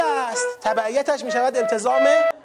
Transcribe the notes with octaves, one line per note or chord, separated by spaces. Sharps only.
A#4
B4
C5
D#5
D#5
E5
E5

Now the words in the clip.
است تبعیتش می شود التزام